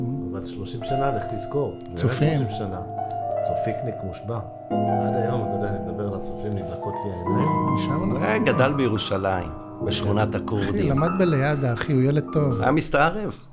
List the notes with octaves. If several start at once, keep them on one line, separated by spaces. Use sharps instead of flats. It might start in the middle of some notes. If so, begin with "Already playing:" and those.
Already playing: C3 F3 A3 C4 F5
E5
F5
G#2 E3 A3 F5
F#5
F5
F#5
F5
F#5
F5
F#5
F5
D5
D#5
E5
F5
A2 F3 G#3 B3 F5
G5
F#5
E5
F5
F5
E5
A5
A#5
G#2 D#3 F#3 B5
C6
B5
C6
C6
C#6
D6
D#6
E6
D#6
E6
F2 C3 F3 G#3
D#6
E6
D6
F2 D3 F#3 A#3 C#4 D#6
D#6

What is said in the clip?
אבל 30 שנה, לך תזכור. באמת צופים. 30 שנה. צופיקניק מושבע. עד היום, אתה יודע, אני מדבר על הצופים, נדלקות לי העיניים. משם אנחנו... אה, גדל בירושלים, בשכונת אחי, הכורדים. למד בלידע, אחי, הוא ילד טוב. היה מסתערב.